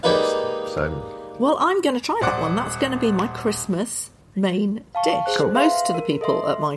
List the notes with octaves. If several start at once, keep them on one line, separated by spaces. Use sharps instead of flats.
G3 G#3 A#3 D#4 B4 F5
D#1 C5 D5 F#5 D6
F5 A5 C#6
G#4 C5 F#6
B4 E5 F5 C6
A#4
A4 D#5 E5 C6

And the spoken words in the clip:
best. So Well, I'm going to try that one. That's going to be my Christmas main dish. Cool. Most of the people at my